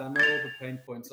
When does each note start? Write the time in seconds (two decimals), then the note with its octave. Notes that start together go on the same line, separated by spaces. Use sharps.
0.16 G#6
0.19 A6
0.23 F7